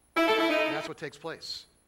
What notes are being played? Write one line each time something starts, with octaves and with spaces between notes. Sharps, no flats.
E4
A4
E4
D#4